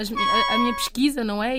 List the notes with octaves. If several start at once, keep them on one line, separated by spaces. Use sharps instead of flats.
C#5 B5 C#6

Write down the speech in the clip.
as, a, a, minha pesquisa, não é?